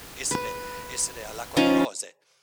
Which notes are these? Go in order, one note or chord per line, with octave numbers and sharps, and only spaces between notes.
B4
F3 C#4 D#4 F5